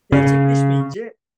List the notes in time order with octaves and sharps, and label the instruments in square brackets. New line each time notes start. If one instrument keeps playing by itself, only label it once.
[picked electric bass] C#3